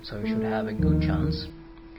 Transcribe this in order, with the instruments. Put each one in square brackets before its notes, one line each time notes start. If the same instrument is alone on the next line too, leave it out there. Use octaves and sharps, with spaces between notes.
[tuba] A3
[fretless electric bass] G#1 D#2 F3 [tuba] D#3